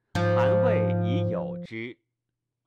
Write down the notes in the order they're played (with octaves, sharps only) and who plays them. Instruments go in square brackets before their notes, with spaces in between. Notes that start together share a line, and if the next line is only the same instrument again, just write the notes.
[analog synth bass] G#2 [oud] F3